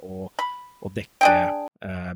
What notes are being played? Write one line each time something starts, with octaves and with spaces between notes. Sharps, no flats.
B5
D4 G#4 G5